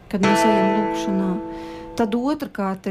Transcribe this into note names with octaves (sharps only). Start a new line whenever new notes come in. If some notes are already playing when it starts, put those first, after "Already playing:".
E3 A3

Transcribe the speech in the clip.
kad mēs ejam lūkšanā. Tad otrkārt